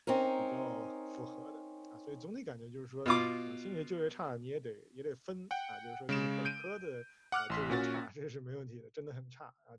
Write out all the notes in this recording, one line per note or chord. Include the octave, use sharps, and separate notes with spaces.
C4 C#4 D#4 A#4
B2 F4 D6
F#5 G5
C#3 G#3 D7 E7
G6 D7 D#7
F#5 D6 F6 F#6
A1 C6 B6
A#2 C#4 F#4 A6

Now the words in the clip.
呃比较符合的。啊，所以总体感觉就是说，啊，心理学就业差你也得也得分啊，就是说这个本科的啊就业差 这是没问题的，真的很差啊。